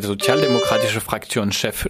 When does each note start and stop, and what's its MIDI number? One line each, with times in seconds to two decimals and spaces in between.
0.22 0.63 67
0.22 0.84 74
0.65 0.87 72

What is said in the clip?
sozialdemokratische Fraktionschef